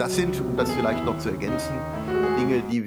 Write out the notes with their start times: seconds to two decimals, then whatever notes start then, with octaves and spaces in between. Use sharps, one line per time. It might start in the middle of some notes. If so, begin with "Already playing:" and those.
Already playing: F#3
0.13 C#2
0.35 C3
0.58 E2 A4
0.69 G#4
0.80 D#3 G#4
0.92 E4
1.03 D#2
1.25 C#3
1.48 D#2 D#4
1.70 D#3
1.93 A2 E4
2.08 F#4
2.15 G#3
2.23 G#4
2.38 G#2